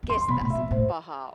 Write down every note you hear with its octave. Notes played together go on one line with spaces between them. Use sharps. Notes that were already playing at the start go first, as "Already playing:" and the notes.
E2
F#2 C6
B2 B5
A2
B2 E5
A2 C5